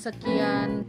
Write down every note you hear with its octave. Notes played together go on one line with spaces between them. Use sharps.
C3 F3 A#3 C#4 B4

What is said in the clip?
sekian